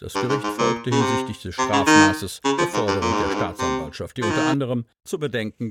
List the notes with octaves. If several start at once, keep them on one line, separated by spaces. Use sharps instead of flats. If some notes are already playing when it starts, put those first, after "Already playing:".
G2
G#2
G#2
A#2
C#3
C3
C3
C#3
D#3
C#3
F3
G#2
G2
A#2
G#2
G2
G#2
C3
F3
D#3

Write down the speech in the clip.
Das Gericht folgte hinsichtlich des Strafmaßes der Forderung der Staatsanwaltschaft, die unter anderem zu bedenken